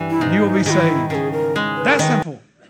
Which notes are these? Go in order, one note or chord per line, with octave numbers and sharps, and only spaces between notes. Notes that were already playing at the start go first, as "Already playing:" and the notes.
Already playing: G2 E3
E4
G#2 D#4
D#3 E4 G#4
C#3 G#4 A#4
A#4
G#3
B4
A#4
D#3 B4 D#5